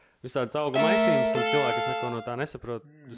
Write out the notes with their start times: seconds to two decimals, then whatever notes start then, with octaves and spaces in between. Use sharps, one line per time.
0.76 A3 A4 A#4 E5
1.35 A4 F5